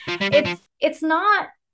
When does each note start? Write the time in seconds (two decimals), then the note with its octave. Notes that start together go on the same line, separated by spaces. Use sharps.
0.08 F3
0.21 G3
0.32 G3
0.45 F3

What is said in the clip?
it's it's not